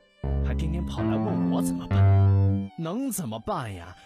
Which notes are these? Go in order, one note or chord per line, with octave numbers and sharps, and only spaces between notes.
C#2
A2
F2
G2